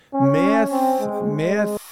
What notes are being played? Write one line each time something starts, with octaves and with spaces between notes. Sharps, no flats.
C#4
C4
G#3
G#3